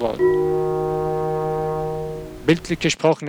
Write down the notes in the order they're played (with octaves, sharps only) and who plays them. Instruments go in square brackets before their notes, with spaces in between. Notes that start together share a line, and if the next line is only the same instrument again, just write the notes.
[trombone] D#3 [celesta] F#4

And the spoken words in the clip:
wollen. Bildlich gesprochen